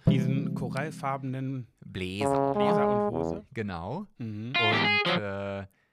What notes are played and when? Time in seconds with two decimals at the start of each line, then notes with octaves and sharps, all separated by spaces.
0.07 C3 E3 G3 G#3
2.21 C#3
2.55 G#3
3.12 E2
4.56 F4
4.72 E2 G4
4.85 G#4
5.06 F3 F#3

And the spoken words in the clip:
Diesen korallfarbenen Bläser. Bläser und Hose. Genau. Mhm. Und äh,